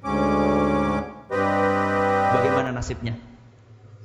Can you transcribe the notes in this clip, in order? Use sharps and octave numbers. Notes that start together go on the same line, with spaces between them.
D2 G#2 C#4 D6
G2 C4 G4 B4 D#5